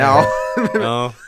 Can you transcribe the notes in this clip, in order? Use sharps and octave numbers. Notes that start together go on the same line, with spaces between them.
C5 D#5 B5 A6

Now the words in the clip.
Ja, Ja,